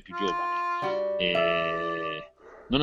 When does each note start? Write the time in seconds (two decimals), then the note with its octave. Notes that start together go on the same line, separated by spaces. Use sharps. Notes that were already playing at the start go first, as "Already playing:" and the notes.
0.12 F4
0.82 G3 F#4
1.35 D5 E5